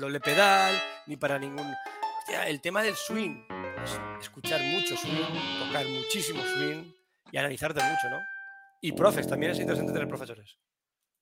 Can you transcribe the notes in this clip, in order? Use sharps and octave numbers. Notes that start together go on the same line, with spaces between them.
D4 G#4 D#5 E5
G3
B3
G5
G#4
A5
G#4
C#6
D5
A3
D#7
F#2
C5
A#1
G#2
F4
D#3 E3
C#4 A#5
A4
F#4
G5
F1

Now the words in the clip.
doble pedal, ni para ningún. El tema del swing, pues escuchar mucho swing, tocar muchísimo swing y analizarte mucho, ¿no? Y profes, también es interesante tener profesores.